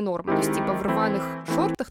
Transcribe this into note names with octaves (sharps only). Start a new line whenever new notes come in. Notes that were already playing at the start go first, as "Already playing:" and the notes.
D#3 G#3 C4 E4 G4
E3 A3 C4 E4
E3 A3 C4 E4